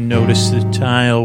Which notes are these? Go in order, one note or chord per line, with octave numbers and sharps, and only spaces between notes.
G#2 C3 F#3 D#4 F#4